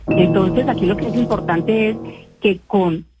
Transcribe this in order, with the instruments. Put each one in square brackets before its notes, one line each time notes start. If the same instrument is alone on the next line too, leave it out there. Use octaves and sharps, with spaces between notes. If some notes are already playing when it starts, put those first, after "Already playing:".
[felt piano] E1 D#2 A#2 E3 D#5 E7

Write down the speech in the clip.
Entonces, aquí lo que es importante es que con